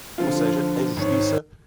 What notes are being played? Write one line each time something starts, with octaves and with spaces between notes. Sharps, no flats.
D3 F3 F4
G#1 C#5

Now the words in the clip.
Ou seja, a justiça